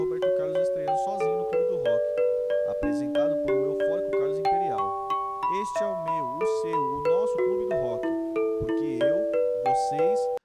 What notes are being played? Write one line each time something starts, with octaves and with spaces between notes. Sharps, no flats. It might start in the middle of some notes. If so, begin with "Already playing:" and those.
Already playing: F#4
C#5
C#5
G5
A4
B4
D5
B4
D5
D4
D5
G4
D5
G4
G5
C#6
C#6
B5
E5
B5
A4
B5
B4
F#4
E5
E4
A4
E4
D5
B4
G5
B4